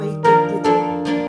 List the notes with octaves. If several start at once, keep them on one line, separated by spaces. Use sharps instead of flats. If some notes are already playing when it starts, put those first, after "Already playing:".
Already playing: D#3 G3
F3 A#3 D4 A#4
F3 A#3 D4 A4
F3 A#3 D4